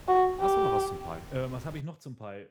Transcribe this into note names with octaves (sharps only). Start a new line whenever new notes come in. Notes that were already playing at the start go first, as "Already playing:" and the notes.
F#4
G4